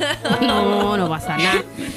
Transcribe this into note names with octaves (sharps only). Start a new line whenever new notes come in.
A#3 B3
F#5 C#6